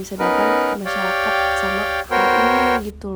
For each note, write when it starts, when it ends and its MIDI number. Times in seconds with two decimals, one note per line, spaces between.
0.19 0.73 59
0.19 0.73 61
0.19 0.73 63
0.19 0.73 70
0.19 0.73 71
0.85 2.00 67
0.85 2.00 73
0.85 2.00 74
0.85 2.00 77
0.85 2.00 79
2.11 2.76 59
2.11 2.76 66
2.11 2.76 70
2.11 2.76 72
2.11 2.76 73
2.11 2.76 79